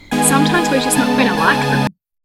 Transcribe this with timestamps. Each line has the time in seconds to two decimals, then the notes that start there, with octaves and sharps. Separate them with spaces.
0.11 D#3 G#3 B3 G#5
0.54 G#5
0.96 C#3 G#3 B3 A5
1.37 G#5